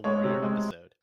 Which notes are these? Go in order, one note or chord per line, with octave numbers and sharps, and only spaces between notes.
G#3 C#5
C3
G#3